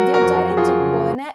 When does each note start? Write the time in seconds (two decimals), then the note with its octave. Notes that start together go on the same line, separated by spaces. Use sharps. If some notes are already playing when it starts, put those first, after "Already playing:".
Already playing: F#3 F#4 A#4
0.14 F#4 A#4
0.21 F2
0.35 F#4 A#4
0.50 F#3
0.57 F4 G#4
0.79 C#3